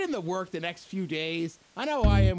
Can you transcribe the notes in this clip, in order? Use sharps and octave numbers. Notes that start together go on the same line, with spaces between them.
C2 G#2